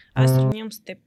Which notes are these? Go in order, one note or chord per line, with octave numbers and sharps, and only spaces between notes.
C3